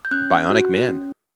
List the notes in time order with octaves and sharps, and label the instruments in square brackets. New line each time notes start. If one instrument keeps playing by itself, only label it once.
[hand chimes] G6
C#4 F#6
F#4
C#4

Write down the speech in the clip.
bionic man.